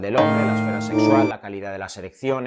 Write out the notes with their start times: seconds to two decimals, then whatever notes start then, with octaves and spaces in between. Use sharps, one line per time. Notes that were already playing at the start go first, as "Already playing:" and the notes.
0.18 A2 D#3 F5
0.91 A2 D4 D#4 D6